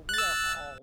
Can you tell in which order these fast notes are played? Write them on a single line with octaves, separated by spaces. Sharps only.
F#6 A6 E6